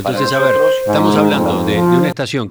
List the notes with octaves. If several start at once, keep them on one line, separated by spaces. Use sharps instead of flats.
C5
G#2
F2
F3